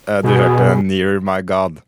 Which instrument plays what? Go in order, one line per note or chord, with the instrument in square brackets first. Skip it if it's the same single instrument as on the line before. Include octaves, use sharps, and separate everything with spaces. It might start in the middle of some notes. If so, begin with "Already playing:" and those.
[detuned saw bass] B2 [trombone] G#4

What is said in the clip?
Eh, du hørte 'Near My God'.